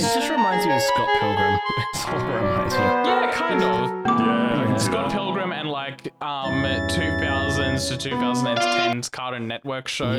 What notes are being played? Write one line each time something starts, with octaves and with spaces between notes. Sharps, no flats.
A#3
D4
A#5
G#4
C#5
B5
G#4
A4
G#4
C6
B1
D5
B3 C5
A4 A#4
F#3 A4
C3 E3 G#3 A#3 D6
E2 G2 C#4 E4 A6
B3
D5
F4 F5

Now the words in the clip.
it just reminds me of Scott Pilgrim it's all it reminds me of yeah, kind of yeah, I Yeah. can Scott. Pilgrim and like um 2000s to 2010s Cartoon Network shows.